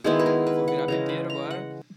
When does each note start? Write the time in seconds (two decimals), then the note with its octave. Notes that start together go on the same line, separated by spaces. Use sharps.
0.04 D#3 G#3 B3 E4 G#4
0.19 B4
0.26 A#4
0.47 B4
0.68 F#5
0.88 C#3 E3 G#3 A#5
1.09 B5
1.30 A#5
1.51 F#5